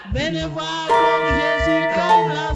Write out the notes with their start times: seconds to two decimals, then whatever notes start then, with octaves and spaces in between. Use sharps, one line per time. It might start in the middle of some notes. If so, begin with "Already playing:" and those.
0.89 A#4 D5 E5 A#5 C6 D6
2.09 A4 A#5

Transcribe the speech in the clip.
venez voir comme Jésus calme la